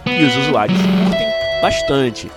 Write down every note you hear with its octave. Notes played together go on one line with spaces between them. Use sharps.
B3
F#3 G#3
E5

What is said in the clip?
E os usuários curtem bastante.